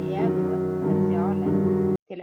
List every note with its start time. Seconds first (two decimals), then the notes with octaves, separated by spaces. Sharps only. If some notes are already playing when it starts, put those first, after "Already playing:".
Already playing: F#2 D#3 F#3
0.19 F#2 D#3 F#3
0.82 G2 D#3 F#3
1.45 G2 D#3 F#3 G4
1.66 F#4